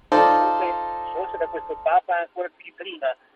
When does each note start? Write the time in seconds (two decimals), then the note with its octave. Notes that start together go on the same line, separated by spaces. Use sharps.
0.12 D#4 F4 A4 C5 D5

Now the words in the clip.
forse, forse da questo Papa ancora più di prima,